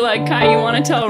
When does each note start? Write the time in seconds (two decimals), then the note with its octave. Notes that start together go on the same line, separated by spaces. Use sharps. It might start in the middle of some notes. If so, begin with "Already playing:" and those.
Already playing: B3
0.15 D3
0.41 B3 A4 D5
0.67 D3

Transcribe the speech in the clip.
like, Kai, you want to tell